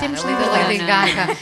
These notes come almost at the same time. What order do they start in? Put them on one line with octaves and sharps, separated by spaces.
C5 F#4 D5 B3